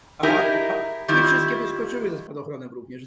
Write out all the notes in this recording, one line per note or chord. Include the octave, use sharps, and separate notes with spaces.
D#4 E4 G4 G#4 A#4
D#3 G3 E4 F4